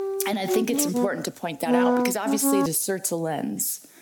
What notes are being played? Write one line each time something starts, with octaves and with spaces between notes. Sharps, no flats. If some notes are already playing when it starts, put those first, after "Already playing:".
Already playing: G4
F#4
C#4
D4
B3
B3
C#4
C#4